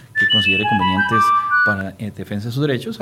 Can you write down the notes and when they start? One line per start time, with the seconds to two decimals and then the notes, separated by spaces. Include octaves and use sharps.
0.16 A6
0.30 F#7
0.45 E7
0.64 G#5
0.80 B5
0.98 G6
1.12 D6
1.51 F#6